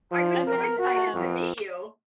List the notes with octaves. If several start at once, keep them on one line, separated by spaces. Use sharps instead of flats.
F3
A#4
F#4
F2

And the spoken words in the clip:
I was and so then, excited um, to meet you.